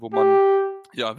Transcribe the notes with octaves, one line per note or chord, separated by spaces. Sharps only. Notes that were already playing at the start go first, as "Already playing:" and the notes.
G4